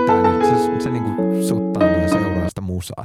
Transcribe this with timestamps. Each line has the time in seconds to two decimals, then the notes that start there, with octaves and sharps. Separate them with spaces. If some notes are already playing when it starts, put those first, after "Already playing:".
Already playing: B3 E4 B4 B5
0.09 A4 A5
0.24 A4 A5
0.40 G#4 G#5
1.18 F#3 C#4 E4 A4 C#5
1.80 D#4 D#5
2.11 D#4 D#5